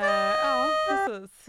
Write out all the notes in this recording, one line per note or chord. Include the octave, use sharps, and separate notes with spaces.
D5
D#5
G4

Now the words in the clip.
ja precis.